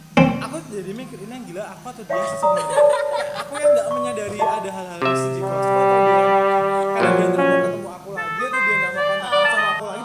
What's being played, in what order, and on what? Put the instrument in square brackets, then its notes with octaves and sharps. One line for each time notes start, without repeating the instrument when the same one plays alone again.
[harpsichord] C4
[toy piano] C#5 E5 F5 G5 C#6 D#6
D5 A#5 D#6
A4 B4 C#5 D5 A5
D5 E6
C#6 D6
G4 D#5 E5 G5 A5 D6
[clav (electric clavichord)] C3 E5
[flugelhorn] G3
[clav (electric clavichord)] A#2 F3 F#3
[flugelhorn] C#4
[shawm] A4
D#6
C5
D5
D5
A5
D#5